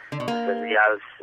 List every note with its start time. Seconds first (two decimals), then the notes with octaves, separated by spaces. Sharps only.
0.12 D3
0.20 B2
0.28 A#3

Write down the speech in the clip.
Després hi ha els,